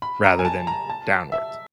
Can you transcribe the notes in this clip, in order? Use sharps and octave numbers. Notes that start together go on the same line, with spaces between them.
B5
A#5
G#5
A5
A#5
A5
E5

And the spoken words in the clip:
rather than downwards.